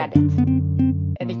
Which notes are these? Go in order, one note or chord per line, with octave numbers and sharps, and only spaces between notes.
F#2 D3 D4
B3
C4
C4